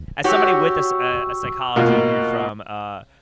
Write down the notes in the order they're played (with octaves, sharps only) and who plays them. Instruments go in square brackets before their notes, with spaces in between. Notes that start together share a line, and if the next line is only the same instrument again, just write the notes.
[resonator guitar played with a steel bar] F#4 G4 C#5 [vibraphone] C#6 E6
[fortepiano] B2 A#3 F4 [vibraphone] D#5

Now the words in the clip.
as somebody with a psychology degree from uh, a